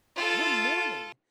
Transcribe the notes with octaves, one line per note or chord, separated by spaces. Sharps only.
F4 A4